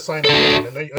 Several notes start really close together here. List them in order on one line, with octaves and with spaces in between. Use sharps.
A4 D4 F#4